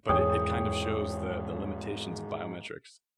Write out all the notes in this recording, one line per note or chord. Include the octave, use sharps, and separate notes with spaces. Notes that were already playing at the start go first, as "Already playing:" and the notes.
E2 G#2 E3 G#4 C#5 G5 D#6